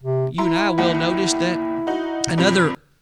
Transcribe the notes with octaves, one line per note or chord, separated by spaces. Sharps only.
C3
E4 E5 A#5 C6
G1 D#2 F#5
D#4 F#4
G2 C3 F3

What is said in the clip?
you and I well noticed that another